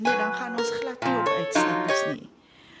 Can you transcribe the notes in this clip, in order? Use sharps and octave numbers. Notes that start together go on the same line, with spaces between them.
F#3 B4 G#5
A#4
A#2 F3
A4 C#5
F3 F#3 D#4 F4
G4 C#5 D#5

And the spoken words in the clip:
nee, dan gaan ons glad nie op uitstappies nie.